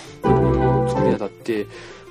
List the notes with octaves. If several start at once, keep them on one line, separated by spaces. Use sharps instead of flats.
C2 C3 F#3 A3 E4 G4 B4
G4 B4
D3 G3 C4 A4 C5